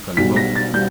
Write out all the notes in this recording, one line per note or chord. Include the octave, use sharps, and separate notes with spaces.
B1 B2 G3 B6
A#6
A6
G3 G6